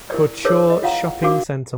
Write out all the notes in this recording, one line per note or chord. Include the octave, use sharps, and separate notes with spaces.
E4 A#4 D5
D#4 G#4 A#4 B4 C#5 E6
D#5
E4 F4 F5 F#5 A#5
D4 F#4 A#4 F5 D6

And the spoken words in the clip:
couture shopping center